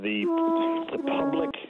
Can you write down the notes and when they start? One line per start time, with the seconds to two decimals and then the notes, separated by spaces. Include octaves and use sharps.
0.22 F4
0.28 E4
0.97 E4
1.02 C#4